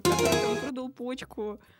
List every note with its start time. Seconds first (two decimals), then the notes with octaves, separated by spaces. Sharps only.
0.05 F4
0.12 G#5
0.19 A#4
0.25 E5
0.32 G#4